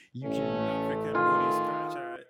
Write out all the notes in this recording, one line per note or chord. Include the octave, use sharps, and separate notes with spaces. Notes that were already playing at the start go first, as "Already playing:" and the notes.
A1 A3 C#4
D#3 F4 G#4